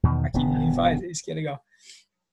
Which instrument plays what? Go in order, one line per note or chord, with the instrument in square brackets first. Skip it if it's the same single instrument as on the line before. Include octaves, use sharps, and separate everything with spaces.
[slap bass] E2 B2 D3 D#3
E1 G2 B2 B3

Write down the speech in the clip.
Aqui ninguém faz, é isso que é legal.